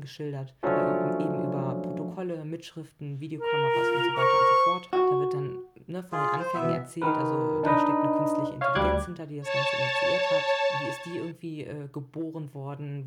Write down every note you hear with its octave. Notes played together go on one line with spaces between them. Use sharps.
F3 F#3 A3 C#4 D4 F4
A#4
F4
C5 C#6
F#4
F4 G#4
C5
B2 E3 B3 E5
D#3 A#4 B4
D4 D#4 B4 D#5
C#5 F5
D2 G3 D6 F#6 G#6
C#5 A5